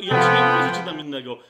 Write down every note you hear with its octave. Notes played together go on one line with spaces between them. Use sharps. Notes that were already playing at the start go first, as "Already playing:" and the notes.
C3 F3 B3 C4 A4 F#5 G5